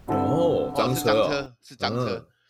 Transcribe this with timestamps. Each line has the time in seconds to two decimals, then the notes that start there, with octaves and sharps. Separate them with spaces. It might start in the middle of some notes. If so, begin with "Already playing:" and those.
0.07 G2 D3 C4 E4 A4